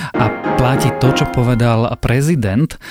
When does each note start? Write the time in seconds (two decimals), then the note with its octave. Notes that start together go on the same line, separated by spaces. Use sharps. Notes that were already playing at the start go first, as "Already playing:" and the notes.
0.14 G#1 G#2 D#3 A#3 F4
0.44 D#2 D#3 C4 G#4
0.73 D#2 D#3 A#3 G#4
1.04 F2 D#3 C4 F4